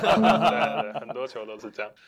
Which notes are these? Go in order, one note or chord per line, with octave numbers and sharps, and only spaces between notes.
A3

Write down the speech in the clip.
对对对，很多球都是这样。